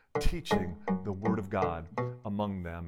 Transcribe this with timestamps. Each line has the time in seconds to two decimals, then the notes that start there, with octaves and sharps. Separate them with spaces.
0.16 D3
0.51 G#2 D3 G#3
0.88 F#2
1.26 F#2
1.62 D3
1.98 B2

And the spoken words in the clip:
teaching the word of God among them.